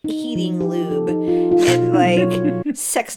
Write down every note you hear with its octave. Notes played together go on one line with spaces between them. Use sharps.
D#4
F3
G4
A4
D#4
F4
F4
B2
F#3
C#5